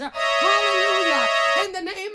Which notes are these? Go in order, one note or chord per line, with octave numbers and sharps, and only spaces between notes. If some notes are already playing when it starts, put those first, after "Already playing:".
C#5 D#5 E5 A#5 D#6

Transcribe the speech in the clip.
uh, hallelujah. In the name